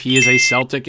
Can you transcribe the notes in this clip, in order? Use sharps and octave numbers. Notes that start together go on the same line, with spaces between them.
G7
E7
C7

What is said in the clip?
he is a Celtic